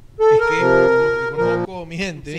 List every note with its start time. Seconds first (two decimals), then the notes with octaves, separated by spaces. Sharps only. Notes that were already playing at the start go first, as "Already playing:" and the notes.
0.20 A4
0.40 A#4
0.59 C3 F3
1.37 A#2 F3 A#4